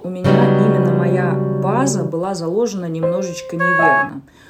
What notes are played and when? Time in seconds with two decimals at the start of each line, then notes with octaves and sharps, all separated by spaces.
0.24 C#3 F#3 G3 B3 D#4
3.03 C5
3.60 C#5
3.79 E5 G#5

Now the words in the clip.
у меня именно моя база была заложена немножечко неверно.